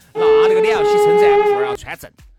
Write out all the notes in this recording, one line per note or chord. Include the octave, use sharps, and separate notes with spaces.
A4
G#4